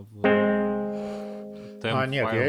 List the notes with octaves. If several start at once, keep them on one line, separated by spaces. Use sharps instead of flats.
G#3 C4